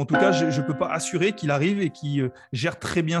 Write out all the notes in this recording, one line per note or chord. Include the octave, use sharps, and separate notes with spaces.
C4 F5 G#5 F#6